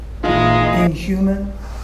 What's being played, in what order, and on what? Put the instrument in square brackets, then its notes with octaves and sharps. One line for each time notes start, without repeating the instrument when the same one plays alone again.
[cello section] A#2 E3 [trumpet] G#3 [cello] D#4 [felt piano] F4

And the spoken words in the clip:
being human,